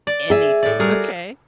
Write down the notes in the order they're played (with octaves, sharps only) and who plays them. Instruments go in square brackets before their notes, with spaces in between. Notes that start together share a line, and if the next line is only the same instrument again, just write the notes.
[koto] D5
[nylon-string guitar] G#4 E5
[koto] A2 D5
[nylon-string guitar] G3 [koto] F#4 G#4 A#4